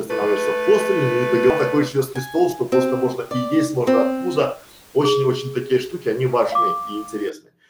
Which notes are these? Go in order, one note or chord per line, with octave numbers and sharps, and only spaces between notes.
A3 B4
G#5
C4
D5
C4
G#4
F5 D6